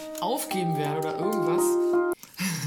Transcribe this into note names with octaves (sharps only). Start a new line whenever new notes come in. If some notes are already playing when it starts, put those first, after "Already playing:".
Already playing: D#4
G4
D#4
F4
D#4
F4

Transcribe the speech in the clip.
aufgeben werde oder irgendwas.